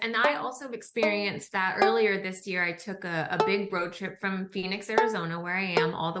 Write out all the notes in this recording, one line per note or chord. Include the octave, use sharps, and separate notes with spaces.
D4
D#4
G4
A4
A4
A#4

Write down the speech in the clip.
And I also experienced that earlier this year. I took a, a, big road trip from Phoenix, Arizona, where I am, all the